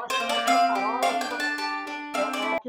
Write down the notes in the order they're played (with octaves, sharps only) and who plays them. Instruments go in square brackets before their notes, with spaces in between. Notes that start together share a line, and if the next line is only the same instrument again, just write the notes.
[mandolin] C5
A#3
D5
C4 F5
G4
D4 F5
G5
D4
A5
G4 A5
D4
C4 F5
D5
E4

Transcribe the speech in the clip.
acho, acho que a Carol é a, que vai, é, é, a que